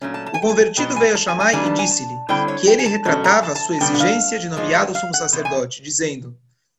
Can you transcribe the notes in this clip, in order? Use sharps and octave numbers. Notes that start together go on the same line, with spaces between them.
A#2 F#3 A3 C#4
A5
A5
G#5
G5
G#5
B2 F#3 B3 G5
G#5
A5
G#5
G#5
G2 D#3 G3 B3 D4 G#5
A5
G#5
A5
D3 G3 C4 E4 G5
C#5
G5
G#5
A5
B2 F#3 A3 C#4
A#5
A5
A5
D3 G3 B3 D4 G5
F#5
F5
A#2 F3 G#3
F5
F#5
E2 C3
G#5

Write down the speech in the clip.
O convertido veio a Shammai e disse-lhe que ele retratava sua exigência de nomeado sumo sacerdote, dizendo: